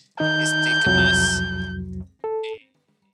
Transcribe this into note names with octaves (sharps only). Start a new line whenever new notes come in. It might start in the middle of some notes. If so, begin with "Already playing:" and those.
D#3 D#4 G6
C2 F2 F#3
A4